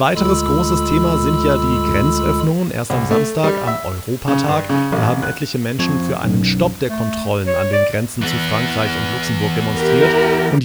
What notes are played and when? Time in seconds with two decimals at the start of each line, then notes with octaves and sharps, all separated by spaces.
0.16 D2 D3 G#3 F4 B5 E6
2.90 C2
3.11 A3
3.44 G3
3.67 E5
4.28 C#3
4.48 G2
4.69 C#3
4.92 A1
5.22 F#6
5.79 F2 F3 C4 C#6 G#6
6.23 B1 F#2 F#3
6.88 A3
7.47 C#5
7.73 D5
8.22 E3 B3
9.77 E4 G4 A#4